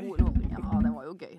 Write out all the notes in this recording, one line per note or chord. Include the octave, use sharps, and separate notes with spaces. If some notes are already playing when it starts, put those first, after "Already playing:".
B3
C#4
B3
C#4
B3
F#3
G#3
A#3